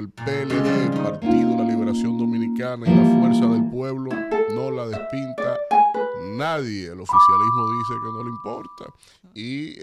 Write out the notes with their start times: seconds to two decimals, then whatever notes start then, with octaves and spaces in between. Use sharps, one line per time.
0.17 A#2
0.31 A4
0.50 C#3 E3 G#3 C#4 F4 G4
0.64 C#3 F3 G3 G#3 C4
0.79 F5
0.92 D#3 D#4
1.22 A#3 C#4 D#4 F4
2.85 E3 F3 G3 A#3
4.11 E4
4.31 A4
4.93 E5
5.38 D5
5.71 G#5
5.94 B4
7.09 B5 D6